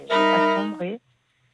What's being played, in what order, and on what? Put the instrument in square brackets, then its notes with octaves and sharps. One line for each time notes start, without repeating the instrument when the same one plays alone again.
[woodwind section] G3 E5 B5 [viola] D#4 [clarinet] A#4